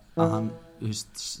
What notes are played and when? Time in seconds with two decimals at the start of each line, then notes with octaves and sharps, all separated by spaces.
0.17 E3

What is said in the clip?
að hann þú veist,